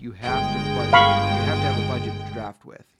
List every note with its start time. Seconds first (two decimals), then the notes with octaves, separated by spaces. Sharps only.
0.23 G1 G#3 G5
0.93 F5 B5 C#6